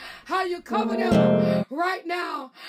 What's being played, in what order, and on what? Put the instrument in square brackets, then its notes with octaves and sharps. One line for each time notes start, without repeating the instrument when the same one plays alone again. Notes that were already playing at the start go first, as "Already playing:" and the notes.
[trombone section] A3 A#3
[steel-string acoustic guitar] F2 C3 C4 [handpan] F3 G#3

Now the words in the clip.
how you cover them uh, right now,